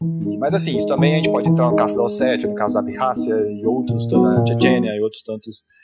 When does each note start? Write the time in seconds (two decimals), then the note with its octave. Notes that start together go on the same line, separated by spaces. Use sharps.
0.01 E3
0.25 G#3 D#4
0.49 E3
0.74 G#3 D#4
0.98 E3
1.23 G#3 D#4
1.46 E3
1.70 G#3 D#4
1.95 G#3
2.19 B3 D#4
2.43 G#3
2.67 B3 D#4
2.92 G#3
3.16 B3 D#4
3.40 G#3
3.63 B3 D#4
3.89 A#2
4.12 F#3 B3 F#4
4.36 A#2
4.61 F#3 B3 F#4